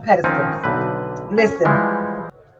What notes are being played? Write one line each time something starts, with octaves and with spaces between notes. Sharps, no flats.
D#3 F3 C4 C#4 D#4
B1 D3 B4
C#4
E3 F3 G3 G#3